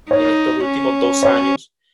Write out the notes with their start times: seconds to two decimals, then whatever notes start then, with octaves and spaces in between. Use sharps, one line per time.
0.11 D#4 C#5
0.67 C#4
1.23 C#5